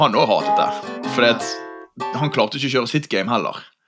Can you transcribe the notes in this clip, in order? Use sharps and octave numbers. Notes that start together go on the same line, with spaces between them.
A#4
G#3 C#4 G#4 A4 B4 D#5
G3 A3 B3
C3 A3 B3 C4 D#4 G#4
E4 F#4 A4 C5 F5
G4 C5 C#5 A5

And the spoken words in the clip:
Han òg hatet det. For han klarte ikke å kjøre sitt game heller.